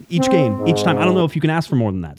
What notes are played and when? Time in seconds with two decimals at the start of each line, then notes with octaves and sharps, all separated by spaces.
0.17 C4
0.60 G#2